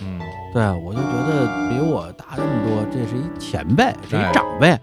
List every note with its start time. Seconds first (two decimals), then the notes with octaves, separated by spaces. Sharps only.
0.19 F#2 A5 B6
0.96 F#2 E3 D4 F#4 F5 C#6 D6
2.38 E3 G3 C#4 D4
4.27 D#4 G#4 C5 C#5 A#5 B5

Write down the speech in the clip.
嗯对，啊我就觉得比我大这么多，这是一前辈，这哎一长辈。